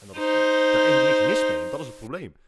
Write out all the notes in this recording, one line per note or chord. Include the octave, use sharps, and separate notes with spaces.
D#4 C5